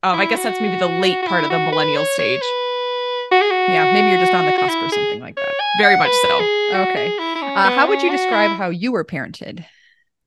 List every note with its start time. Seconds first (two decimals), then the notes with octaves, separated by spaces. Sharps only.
0.14 E4
0.37 F#4
1.22 F#4
1.28 E4
1.50 F#4
1.73 B4
1.96 C#5
2.19 C#5
2.42 B4
3.32 F#4
3.42 G#4
3.51 F#4
4.58 F#4
4.69 E4
4.92 G#4
5.37 C#5
5.60 G#5
5.83 F#5
6.06 B4
6.40 G#4
6.74 F#4
6.96 G#4
7.19 E4
7.35 E4
7.42 C#4
7.64 B3
7.87 C#4
8.10 F#4
8.33 E4